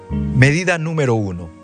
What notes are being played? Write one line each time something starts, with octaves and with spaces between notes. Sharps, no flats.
D2 D3 G#3